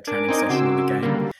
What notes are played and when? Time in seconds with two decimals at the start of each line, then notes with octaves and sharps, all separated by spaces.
0.07 D4 A#4 G#5 D6
0.28 C4 D#4 D#5
0.50 C#3 F#4 C6 D6 E6
1.03 D3 G3 A#3